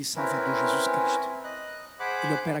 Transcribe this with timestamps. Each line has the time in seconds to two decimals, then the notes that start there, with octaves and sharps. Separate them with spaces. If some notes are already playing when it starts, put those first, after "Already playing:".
0.16 C4 C#4 E4 A#4 B4
1.44 D#5 F#6
2.00 G#4 C5 F#5 B5 D6 F#6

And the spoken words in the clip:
e Salvador Jesus Cristo. Ele opera